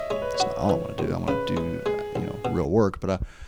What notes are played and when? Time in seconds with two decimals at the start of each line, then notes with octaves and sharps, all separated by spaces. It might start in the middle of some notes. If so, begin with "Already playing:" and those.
Already playing: C#5 D#5 E5
0.10 G#3 C#5
0.22 B4
0.34 C#5
0.40 F#4
0.70 E3
0.99 D#2
1.28 C#3 B4
1.57 G#3
1.86 G#3 G#4
2.16 B1
2.45 B2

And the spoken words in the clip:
It's not all I want to do. I want to do you know real work, but I